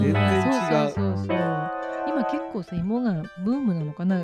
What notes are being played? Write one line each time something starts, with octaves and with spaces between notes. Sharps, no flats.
E5 F#5 G#5 A5 B5 D#6
G2
E4 C5 C#5 D#5 F#5 A5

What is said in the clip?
全然違う。そうそうそうそう。今結構さ芋がブームなのかな？